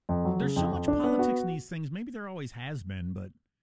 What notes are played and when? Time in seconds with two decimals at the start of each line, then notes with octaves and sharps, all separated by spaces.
0.09 F2
0.25 F#3
0.41 C#3
0.56 F2
0.72 F2
0.88 D4
1.04 B3
1.19 F#4